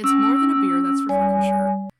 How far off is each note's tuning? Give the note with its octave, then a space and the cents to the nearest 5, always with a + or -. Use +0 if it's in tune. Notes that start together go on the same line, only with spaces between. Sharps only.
C#4 +0 E6 +0
G3 +0 D5 -45 G#5 +0